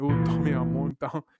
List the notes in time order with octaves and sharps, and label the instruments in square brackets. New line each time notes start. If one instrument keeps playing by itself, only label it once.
[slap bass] A#2 E3